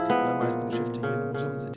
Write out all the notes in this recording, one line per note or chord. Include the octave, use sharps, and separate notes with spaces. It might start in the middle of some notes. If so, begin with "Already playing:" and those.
Already playing: F3 E4 G#4
G#3 B3
A#2
A#2
C#3
C#3